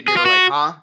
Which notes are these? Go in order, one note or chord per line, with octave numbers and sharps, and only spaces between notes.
G#4
F4
F#4